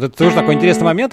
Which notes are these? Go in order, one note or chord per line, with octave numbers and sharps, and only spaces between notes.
A3 F#4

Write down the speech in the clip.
Вот это тоже такой интересный момент.